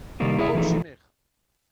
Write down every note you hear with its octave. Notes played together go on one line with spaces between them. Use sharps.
C3 D#3 G3 A#3 D#4
E4 G#4 E5
E3 F3 A3 D#4